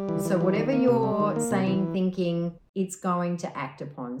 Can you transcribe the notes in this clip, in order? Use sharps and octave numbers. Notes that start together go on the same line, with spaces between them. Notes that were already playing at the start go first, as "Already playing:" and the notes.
Already playing: G3
E3
E3
G3
D#3
A#3
C3
G3
D#3
A#3
C3
E3